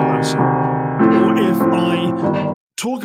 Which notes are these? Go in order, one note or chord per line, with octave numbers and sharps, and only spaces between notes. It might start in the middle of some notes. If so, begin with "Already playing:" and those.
Already playing: D2 C3 D#3
D2 C3 D#3
A2 F3 A3 C4
A2 F3 A3 C4
G1 G2 D#3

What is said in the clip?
person. Or if I talk